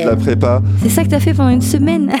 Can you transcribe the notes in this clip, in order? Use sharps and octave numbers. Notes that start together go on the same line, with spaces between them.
G2 A3 C4
G2
G2
G2
G2 G3 A#3
G2
G2
G2
G2 A3 C4
G2
C4
G3 A#3